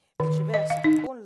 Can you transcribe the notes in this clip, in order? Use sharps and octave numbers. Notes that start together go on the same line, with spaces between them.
D#3
D#5
F5
D#4